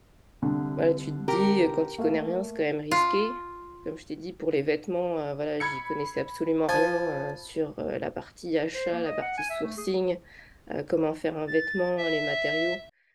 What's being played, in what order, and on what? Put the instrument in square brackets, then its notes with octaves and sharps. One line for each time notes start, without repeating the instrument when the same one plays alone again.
[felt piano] C2 D3
[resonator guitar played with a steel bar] G4 A#4
[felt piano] A3 A#3 F5
[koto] F4
[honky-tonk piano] B5 G#6 C#7
[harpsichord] F3 G#5
[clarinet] C5
A#3
D#5
F#5
G#5
E5
A3
G#4
[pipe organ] A6
E5